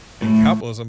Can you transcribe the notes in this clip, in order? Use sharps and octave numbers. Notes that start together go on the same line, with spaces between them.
A2